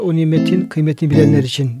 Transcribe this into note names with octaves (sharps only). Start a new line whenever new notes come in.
E3 A3 C4 E4
A2 G#3 C#4 E4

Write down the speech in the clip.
o nimetin kıymetini bilenler için